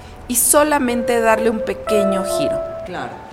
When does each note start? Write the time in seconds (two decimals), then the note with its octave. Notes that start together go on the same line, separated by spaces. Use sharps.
0.86 C5
1.87 F4 D5 E5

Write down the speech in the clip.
y solamente darle un pequeño giro. Claro.